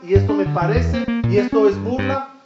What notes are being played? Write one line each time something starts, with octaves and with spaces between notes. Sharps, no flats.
G2
D4
D3
D#3
E2
A#3
A#3
A#2
B3
C#4
G2
G2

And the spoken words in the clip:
y esto me parece y esto es burla